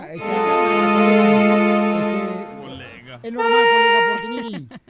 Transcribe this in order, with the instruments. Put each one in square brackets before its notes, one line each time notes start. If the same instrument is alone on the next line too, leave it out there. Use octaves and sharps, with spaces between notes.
[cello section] G#3 F4 A4 D#5
[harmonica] A#4